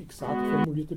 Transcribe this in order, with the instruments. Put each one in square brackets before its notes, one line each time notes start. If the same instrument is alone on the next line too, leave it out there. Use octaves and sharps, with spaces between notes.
[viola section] G#3 B3 F#4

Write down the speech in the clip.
exakt formulierter